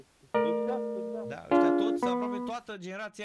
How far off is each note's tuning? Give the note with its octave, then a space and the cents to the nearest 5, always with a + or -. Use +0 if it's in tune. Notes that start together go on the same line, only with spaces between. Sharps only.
A3 +0 A#4 +20 D5 +35
D4 -40 F4 -15 G#4 +0
B3 -15 B5 +0